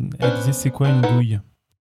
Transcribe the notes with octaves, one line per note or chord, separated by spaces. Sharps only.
B3 C#4 D4 B4 C5
B3 C4 D4
D#4 E4 A4 B4 F#5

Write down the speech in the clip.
Elle disait c'est quoi une douille?